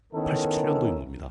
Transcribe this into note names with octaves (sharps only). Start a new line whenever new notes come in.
D#3 B3 C#4 E4 A4 A#4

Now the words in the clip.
87년도인 겁니다.